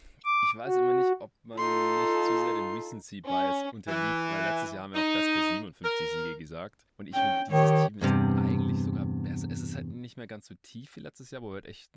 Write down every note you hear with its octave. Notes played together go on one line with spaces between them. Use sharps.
D6
F#4
D#4 F4 A4 C6
C#4
E3
D#4
A#4
C#4 G5
D#3 G4 C#5
E2 G2 C3